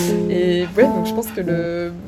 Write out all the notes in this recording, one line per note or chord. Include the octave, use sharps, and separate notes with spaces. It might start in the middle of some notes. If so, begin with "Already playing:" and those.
Already playing: F3
G#3
A3
E3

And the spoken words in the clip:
Et ouais, donc je pense que le,